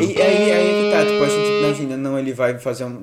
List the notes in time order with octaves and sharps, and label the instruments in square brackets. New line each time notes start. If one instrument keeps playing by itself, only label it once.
[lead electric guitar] G#4 D#5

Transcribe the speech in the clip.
E aí, aí é que tá, tipo, a gente imagina, não, ele vai fazer um.